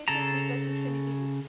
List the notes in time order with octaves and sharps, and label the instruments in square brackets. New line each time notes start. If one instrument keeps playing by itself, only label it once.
[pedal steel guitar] C#3 A4 A5 A#5